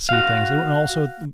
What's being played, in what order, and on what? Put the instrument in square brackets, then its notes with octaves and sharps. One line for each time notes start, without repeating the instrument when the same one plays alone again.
[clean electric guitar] F#4 F5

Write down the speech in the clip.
see things. And also